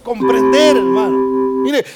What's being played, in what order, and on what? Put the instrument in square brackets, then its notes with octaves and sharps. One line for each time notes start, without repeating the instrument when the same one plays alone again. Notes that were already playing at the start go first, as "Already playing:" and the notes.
[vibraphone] C4 G4 B5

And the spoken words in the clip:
comprender, hermano. Mire,